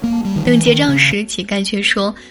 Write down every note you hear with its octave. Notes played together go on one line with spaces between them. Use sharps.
A#3
G3
D#3
E3
D#3
C#3